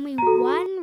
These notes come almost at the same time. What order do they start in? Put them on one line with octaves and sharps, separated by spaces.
A#5 F#4 A4